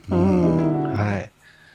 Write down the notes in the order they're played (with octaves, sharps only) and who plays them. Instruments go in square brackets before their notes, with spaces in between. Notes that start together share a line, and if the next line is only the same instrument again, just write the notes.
[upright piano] C2 D#4
D4
B2 G3 D#4
E4
F#4